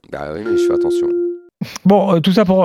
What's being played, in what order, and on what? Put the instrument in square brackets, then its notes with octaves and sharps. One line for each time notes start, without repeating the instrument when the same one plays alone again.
[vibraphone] F4